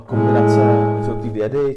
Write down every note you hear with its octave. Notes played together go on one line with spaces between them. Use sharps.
A2 G#3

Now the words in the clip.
kombinace té vědy,